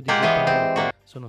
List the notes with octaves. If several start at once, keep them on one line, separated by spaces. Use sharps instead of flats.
G#3 A#3 F4 G4 F#5
E3 B3 C#5 D#5 F5
C4
A#2 A#3 F#4